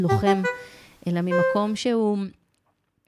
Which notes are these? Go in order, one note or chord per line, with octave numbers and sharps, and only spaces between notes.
G4
G4
B4
C5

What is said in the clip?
לוחם, אלא ממקום שהוא